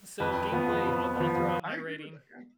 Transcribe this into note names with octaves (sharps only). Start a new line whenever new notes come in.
F2 B4
F3 B3
F2
F3 B3